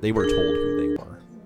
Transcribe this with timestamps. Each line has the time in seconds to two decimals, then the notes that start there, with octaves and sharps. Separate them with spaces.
0.16 A#4
0.20 G#4
0.24 D4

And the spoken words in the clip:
They were told who they were.